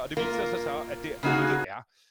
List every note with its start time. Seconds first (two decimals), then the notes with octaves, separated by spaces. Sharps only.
0.17 A#3 F4 A#4
1.23 C#3 A#3 D#4 F#4 G#4